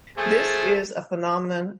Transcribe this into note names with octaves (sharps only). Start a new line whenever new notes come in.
A3 G#4 C5 A5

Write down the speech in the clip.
This is a phenomenon.